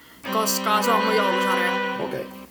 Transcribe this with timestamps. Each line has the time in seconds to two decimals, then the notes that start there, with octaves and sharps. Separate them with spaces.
0.23 G3 C4
0.83 B4